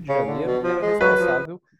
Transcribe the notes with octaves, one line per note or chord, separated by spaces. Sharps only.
C#3
D3
B2
F3
G#3
F#3 B4
F3